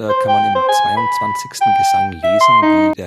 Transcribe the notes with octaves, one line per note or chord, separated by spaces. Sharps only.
C5
G5
C5
G#5
B5
G5
E5
C6
D#4